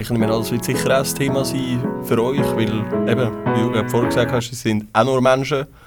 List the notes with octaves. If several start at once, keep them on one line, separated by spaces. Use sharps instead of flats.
C#3 F#3 E4 G#4 C#5
E2 E3 G#3 B3
E2 B2 F#3 E4
C#3 F#3 B3
B2 F#3 B3 G#4 C#5
G#2 G#3 E4
B2 B3 F#4 B4
E2 E3 C#4